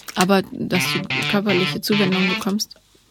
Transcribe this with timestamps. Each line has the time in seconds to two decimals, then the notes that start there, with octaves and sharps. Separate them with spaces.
0.75 C3
0.85 D3
1.11 C3
1.21 D3
1.50 C3
1.57 D3
1.92 D3
2.12 F3
2.20 G3
2.29 A3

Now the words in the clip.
Aber dass du körperliche Zuwendung bekommst?